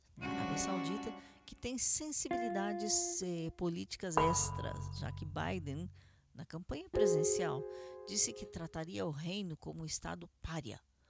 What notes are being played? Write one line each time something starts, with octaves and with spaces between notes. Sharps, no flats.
F3 G3 G#3 C#4 D4 F#4
F4
F#1 B5
F#4 G#4 C5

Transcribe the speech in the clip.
na Arábia Saudita, que tem sensibilidades eh, políticas extras, já que Biden, na campanha presidencial, disse que trataria o reino como um Estado pária,